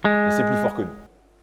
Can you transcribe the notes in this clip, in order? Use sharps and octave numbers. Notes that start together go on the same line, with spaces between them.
G#3